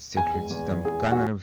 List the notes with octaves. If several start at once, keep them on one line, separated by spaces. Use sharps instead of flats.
E2 G#5
G#3
E2
E3
E2 G#4
G#3
F#4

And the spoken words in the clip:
тех людей. Там камеры